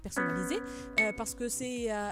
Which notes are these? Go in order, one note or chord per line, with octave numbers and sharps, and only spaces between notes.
B3 C#4
C#7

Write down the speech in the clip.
بيرسوناليزي باسكو سي